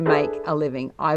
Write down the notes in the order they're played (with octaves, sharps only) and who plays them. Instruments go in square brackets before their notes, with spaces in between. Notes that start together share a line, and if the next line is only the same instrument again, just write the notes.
[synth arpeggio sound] D4 E4 G#4 A4 B4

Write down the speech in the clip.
make a living. I